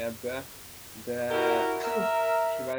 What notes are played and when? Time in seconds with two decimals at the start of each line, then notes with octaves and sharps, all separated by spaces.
1.30 E4 F#4 G4 A#4
1.83 A#4 E5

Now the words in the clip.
ebbe, de most, hogy már